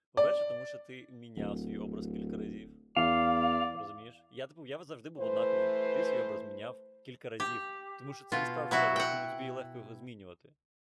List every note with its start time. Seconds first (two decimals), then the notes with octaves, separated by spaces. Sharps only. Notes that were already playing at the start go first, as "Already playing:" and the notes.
0.17 D5
1.37 D1
2.97 E2 D5 F5
5.19 E3 A3 B4 C5
7.40 G4
8.32 B2 F4
8.71 F#3 E4 F#4
8.96 F#5 G5